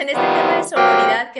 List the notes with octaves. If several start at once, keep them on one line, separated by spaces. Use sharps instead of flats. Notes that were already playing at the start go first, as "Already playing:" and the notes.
C3 D#3 F3 G3 B3 F4
G2 C3 F#3 A#3 G5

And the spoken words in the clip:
en este tema de sororidad, que